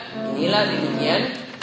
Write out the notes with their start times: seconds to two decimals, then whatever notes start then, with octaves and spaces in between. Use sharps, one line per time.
0.11 C#3 F3 A3 A#3
0.37 G#3
0.64 G3
0.90 A3